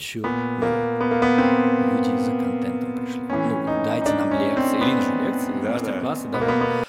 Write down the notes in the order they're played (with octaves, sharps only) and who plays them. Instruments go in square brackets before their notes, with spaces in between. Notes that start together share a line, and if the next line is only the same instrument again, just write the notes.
[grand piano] A#2 B3
A#3
B3
A#3
B3
C4
A2 E3 C#4
D#4
D#4
D4
C#4
C4
B3
B2 B3
A#3
B3
B3